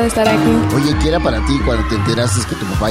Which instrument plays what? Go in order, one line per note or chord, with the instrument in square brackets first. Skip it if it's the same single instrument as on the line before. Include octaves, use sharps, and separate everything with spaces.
[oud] D#2 F5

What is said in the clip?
de estar aquí. Oye, ¿qué era para ti cuando te enteraste que tu papá